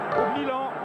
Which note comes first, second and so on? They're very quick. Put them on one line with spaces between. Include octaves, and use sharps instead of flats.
D5 F5 A4